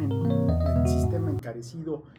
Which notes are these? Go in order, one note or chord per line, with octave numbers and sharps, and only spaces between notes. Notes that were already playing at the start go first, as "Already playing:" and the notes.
Already playing: G#2
A#4
E3 A#3
C#5
E2 D#5
D#5
E5
C#3 G#3 B3
F#4
G#2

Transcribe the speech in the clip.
en, en sistema encarecido